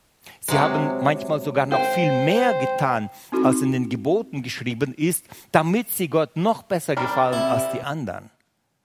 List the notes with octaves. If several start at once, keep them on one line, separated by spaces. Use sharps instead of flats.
C3 F#3 G#3
C5 G5
C4 D#4 E4 F#4 A4
C3 G3 D4 A#4
E4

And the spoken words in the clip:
Sie haben manchmal sogar noch viel mehr getan, als in den Geboten geschrieben ist, damit sie Gott noch besser gefallen als die anderen.